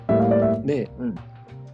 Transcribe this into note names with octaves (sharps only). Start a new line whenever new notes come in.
A2 G3 A#3 E5
F5
D5
E5